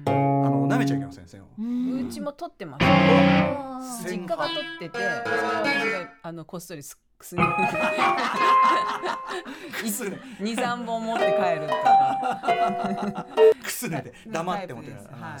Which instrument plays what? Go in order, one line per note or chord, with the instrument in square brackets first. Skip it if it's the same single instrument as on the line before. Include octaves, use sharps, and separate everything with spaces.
[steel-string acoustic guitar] C#3
[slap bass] F#2 D#3 E3 [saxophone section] C4 [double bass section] C#4 [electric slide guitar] E4 F4 C#5
[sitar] E4
A#3
G#2 A#3
C#4 D#4
A3
[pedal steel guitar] E3 F3 G#4 D#6
G#5
D#5
F4 G4 G5 C#6 D6
[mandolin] G#4 B4 C5 C6
[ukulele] G4 D#5
D#5 B5
G5
F#4 B4 F5
A4 D#5 A#5